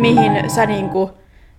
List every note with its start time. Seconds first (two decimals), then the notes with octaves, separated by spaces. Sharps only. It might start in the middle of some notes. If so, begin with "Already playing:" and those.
Already playing: G1 C3 B5
0.10 D#3
0.17 G5
0.27 G#5